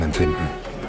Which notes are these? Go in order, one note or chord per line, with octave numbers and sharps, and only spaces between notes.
F#4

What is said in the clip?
empfinden.